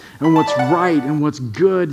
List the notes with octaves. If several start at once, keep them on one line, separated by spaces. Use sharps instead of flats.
B5
A5
D5
F#5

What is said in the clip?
and what's right and what's good.